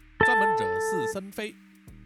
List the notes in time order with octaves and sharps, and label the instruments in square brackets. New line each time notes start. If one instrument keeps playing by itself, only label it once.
[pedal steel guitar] A4 A5